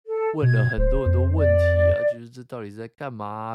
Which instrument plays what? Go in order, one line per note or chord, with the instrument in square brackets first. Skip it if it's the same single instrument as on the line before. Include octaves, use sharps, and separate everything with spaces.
[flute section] A4
[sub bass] B2 [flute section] G#6
[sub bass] D1 [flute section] C5
[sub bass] F2
[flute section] D5